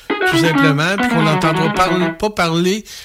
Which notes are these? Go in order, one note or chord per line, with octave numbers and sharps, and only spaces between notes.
G#4
F#4
E4
D#4
C#4
B3
A#3
G#3
F#3
E3
F#3
G#3
F#3
E3
E3